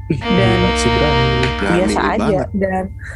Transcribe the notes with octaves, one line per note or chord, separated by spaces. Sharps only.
A#3 D#4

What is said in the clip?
Dan- gila, si berani lu. berani biasa aja banget dan